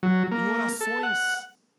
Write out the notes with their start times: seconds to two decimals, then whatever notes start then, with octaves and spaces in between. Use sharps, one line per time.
0.03 F#3
0.31 A#3
0.81 A4
1.03 F#5